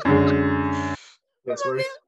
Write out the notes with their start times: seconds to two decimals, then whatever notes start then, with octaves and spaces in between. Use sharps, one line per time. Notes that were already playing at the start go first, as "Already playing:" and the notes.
0.05 F#2 D3 G#3